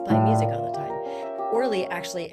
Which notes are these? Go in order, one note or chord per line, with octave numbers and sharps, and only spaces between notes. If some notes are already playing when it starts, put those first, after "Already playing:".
Already playing: A#3 C#4 F4
A2 G3
F4
A#3
E5
G4
A#4
C#4
E5
G4
C#4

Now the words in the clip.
playing music all the time. Orly actually